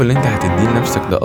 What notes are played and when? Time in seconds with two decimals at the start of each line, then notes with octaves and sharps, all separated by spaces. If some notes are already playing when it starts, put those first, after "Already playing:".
0.16 F2 C4
0.24 C#4
0.32 C3 C4
0.41 C#4
0.49 F3 C4
0.57 C#4
0.65 C3 C4
0.74 C#4
0.82 C4
0.85 C3
0.90 C#4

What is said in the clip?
اللي انت هتديه لنفسك ده